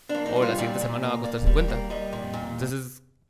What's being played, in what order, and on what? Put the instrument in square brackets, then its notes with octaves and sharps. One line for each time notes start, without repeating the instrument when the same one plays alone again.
[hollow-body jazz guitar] D4
A#3
D#4
G3
F4
A#2 D5
A#2
A#3
A#3 D5
G3
A#4
A#3
G3 D#5
A#2
A#2